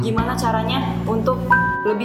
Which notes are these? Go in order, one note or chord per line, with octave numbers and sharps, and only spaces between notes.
A#1
B5 G6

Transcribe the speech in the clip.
gimana caranya untuk lebih